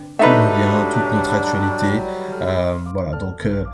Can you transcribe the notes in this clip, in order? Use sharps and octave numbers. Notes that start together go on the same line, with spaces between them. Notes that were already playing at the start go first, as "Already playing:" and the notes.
F#3 G3 A3 D4 D#4 B4 E5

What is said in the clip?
tous nos liens, toute notre actualité. voilà, donc